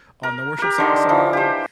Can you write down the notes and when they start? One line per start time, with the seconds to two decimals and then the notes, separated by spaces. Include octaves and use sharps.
0.23 A#4
0.58 G4 A#4
0.78 D3 D#3 C6
1.09 E3 F3
1.33 G4 C5